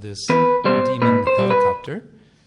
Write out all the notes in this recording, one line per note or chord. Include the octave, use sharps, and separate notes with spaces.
E2 B4
B2 G3 C5
A#2 B4
C5
G3
B4